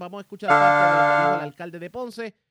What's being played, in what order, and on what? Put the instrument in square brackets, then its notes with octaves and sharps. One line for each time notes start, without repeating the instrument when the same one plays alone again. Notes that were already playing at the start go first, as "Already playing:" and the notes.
[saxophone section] D3 F5